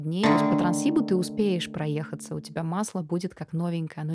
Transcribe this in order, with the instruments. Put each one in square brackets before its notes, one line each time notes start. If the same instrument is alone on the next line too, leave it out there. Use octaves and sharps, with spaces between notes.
[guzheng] D3 D#3 [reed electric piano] A3 A4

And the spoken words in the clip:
дней, то есть по трансибу ты успеешь проехаться, у тебя масло будет как новенькое, оно